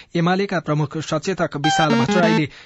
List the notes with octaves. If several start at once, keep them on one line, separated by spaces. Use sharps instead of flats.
G5
A#3
G#3
A3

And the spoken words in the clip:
एमालेका प्रमुख सचेतक विशाल भट्टराईले